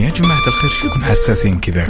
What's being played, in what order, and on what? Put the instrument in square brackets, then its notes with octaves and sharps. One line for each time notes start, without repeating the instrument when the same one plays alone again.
[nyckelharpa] D6
A#4